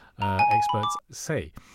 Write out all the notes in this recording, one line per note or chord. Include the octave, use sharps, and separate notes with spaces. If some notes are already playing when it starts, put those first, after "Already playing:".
A#5
G#5
G#5
B5
D6